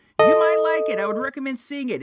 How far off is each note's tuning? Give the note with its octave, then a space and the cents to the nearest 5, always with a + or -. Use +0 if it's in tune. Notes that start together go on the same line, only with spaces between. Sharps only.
A4 +5 D#5 -5